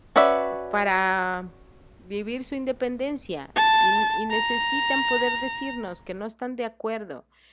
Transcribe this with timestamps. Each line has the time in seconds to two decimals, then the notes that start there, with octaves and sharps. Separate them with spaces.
0.16 C#4 F#4 B4 D5 E5
3.56 A5
4.31 A#5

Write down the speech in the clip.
para vivir su independencia y, necesitan poder decirnos que no están de acuerdo.